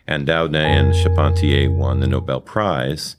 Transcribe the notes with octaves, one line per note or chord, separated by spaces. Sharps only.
F2 A#4 G#5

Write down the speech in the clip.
And Doudna and Charpentier won the Nobel Prize.